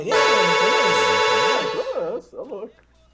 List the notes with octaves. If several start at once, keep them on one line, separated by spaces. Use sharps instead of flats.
A4 B4 C#5